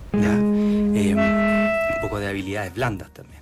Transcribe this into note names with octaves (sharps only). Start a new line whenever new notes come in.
G#3
E5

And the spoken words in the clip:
¿ya? un poco de habilidades blandas también.